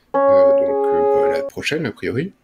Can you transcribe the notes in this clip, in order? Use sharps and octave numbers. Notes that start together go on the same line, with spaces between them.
C#4 C#5
G#4